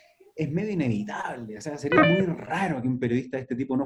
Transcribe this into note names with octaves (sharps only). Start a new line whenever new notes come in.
B4
D#4
D5